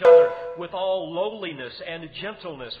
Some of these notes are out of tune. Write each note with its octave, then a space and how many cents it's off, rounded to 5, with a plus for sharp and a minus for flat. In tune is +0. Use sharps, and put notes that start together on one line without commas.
B4 +0 E5 +40 A5 +0